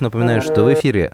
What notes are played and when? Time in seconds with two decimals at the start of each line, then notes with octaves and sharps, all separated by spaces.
0.20 F3
0.28 D#3
0.35 C3
0.44 D#3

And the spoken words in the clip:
Напоминаю, что в эфире